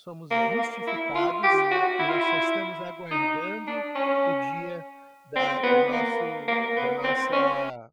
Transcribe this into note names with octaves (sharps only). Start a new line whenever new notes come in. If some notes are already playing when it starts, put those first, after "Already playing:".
A#3
A#3
E4
F4
G4
F#4
E4
F4
E4
D#4
D4
C#4
C4
B3
A#3
A#3
B3
C4
C#4